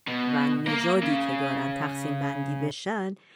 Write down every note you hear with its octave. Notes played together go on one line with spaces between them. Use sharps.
B2
A#3 A#4
C#3